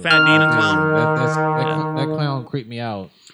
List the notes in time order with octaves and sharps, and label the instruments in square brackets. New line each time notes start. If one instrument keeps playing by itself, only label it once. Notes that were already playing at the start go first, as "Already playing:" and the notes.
[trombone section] D#3 [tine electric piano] F6